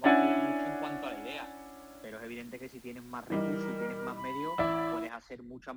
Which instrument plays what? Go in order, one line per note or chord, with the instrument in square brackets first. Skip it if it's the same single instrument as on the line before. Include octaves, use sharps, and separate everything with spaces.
[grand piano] C#4 D4 E4 D5 F#5 G#5
[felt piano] E3 G3 D#4 [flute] A#4
[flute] B5
[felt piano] A1 D5 [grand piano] E4 E5